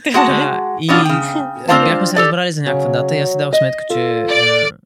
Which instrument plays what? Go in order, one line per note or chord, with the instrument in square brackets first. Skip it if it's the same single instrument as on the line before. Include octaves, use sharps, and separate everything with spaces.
[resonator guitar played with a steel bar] G#3 F#4 F#5 A5
B2 F3 F#3 C#4 D4 F4
C#3 G5
C4 D4 F4 C5 F5 A5
G4 A4 D5
[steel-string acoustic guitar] C#3 [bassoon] F#3
[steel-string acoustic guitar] D#5
[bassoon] F4 [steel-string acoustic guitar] A4
[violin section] D5